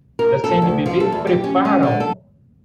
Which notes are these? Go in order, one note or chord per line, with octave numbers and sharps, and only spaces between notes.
A#4
A4
D2
F3
A4
E2
G4
C#4
C#4
D3
A4